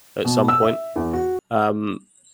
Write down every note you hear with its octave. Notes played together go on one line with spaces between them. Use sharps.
B2
E6
E5
E2
F#4